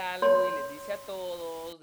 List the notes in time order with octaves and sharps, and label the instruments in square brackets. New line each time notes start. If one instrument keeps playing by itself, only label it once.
[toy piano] C#5 C6